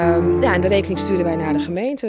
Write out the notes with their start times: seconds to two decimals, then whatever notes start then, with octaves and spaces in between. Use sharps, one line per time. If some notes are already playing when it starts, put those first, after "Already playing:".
0.01 F2 F4
0.20 D3 F3
0.38 F2
0.57 D3 F3
0.75 E3
0.93 G3 D4 A4
1.10 E3
1.29 G3 D4 A4
1.47 E3 D4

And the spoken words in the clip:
ja, en de rekening sturen wij naar de gemeente.